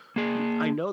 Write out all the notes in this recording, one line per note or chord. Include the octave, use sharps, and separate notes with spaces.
A#3 G#4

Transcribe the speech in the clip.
he, I know